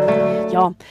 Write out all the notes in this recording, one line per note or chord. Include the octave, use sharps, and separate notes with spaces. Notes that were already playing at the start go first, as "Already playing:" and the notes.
Already playing: D3 F#3
A3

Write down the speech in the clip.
Ja,